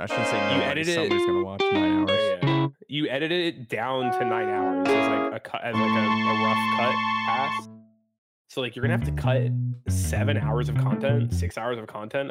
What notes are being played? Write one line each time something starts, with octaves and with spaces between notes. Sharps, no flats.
A#3 C#4 D#4 C5 F5 C6
F4
G4
D#4
C#5
C#3 E4
F#4 F#5
C#4
A#3 E4 G#4
A2 A5 C6 C#6
A#2
D2
B2
F#2
D#2
G#2
D2
C3
A3
A#2
F2